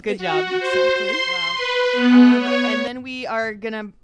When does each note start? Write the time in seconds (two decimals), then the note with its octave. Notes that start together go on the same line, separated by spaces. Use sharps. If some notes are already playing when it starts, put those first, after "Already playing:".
0.18 F#4
0.60 C5
1.03 C6
1.55 B4
1.93 B3
2.39 C#5